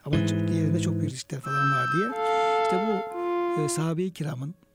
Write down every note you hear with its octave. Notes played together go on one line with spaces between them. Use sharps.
G#2 E3
E6 G6
A4 F5
F4